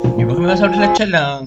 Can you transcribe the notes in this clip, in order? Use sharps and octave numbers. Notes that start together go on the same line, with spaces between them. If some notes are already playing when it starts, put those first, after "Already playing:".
Already playing: F3 A#3 D4 G#5
F4
F3 G#5
G#3 C4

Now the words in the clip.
¿Y por qué me vas a abrir la chela?